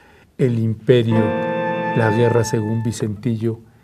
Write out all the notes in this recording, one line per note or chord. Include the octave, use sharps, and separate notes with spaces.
B2 E3 F3 A3 A#3 C5 A5